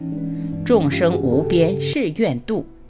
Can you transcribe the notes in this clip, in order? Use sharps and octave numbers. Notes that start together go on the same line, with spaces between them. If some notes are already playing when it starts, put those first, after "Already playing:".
Already playing: E3 C#4 D#4
G#3 D4
G2 D4
C#4
G2 F4 G4
F#4 G#4
C#3 G4 A4
C#3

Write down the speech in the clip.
众生无边誓愿度，